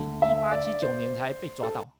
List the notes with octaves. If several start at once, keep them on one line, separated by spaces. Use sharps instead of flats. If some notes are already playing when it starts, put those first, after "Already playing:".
Already playing: D2 D3 A3
E5
D5
C5
A4